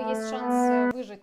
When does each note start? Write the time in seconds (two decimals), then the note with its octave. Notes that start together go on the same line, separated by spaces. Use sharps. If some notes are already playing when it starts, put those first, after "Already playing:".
Already playing: A3
0.40 B3